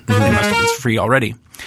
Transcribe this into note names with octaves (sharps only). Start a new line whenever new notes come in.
B3
C#4
G#3
G#3
A#4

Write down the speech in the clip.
Mm-hmm. They must have been free already.